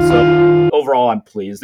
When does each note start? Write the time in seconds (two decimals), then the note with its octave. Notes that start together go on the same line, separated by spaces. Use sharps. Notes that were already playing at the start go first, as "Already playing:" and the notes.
Already playing: D#3 F4
0.10 F4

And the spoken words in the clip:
So overall, I'm pleased.